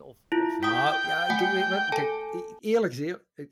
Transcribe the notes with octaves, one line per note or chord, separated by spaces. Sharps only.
E4 F4
G5 D#6 B6
A3 F#5 G#5
A4 G#5 A5